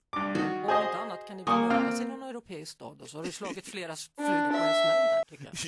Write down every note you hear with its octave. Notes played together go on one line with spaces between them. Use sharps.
G2 D6
D#3 F#4
G#4 C5 D#5
A#3 G#5 C#6 D#6
C4 F4 F6
D4
E5